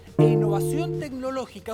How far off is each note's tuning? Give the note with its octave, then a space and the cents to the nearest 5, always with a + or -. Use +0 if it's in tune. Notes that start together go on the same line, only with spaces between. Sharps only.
D#3 -45 F4 +0 A4 +30